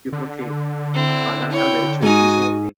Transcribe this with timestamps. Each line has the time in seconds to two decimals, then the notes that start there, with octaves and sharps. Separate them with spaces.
0.12 D3
0.94 C4 E4
1.51 E4 C#5 G5
2.02 G#2 D#4 F#4 G#5 D#6